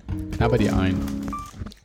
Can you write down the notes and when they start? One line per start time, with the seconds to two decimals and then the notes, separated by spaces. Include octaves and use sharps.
0.08 F#2 D#4
0.41 B1 G#2 A4 B4
0.59 F3 G#3 C#4 D#4
1.33 D6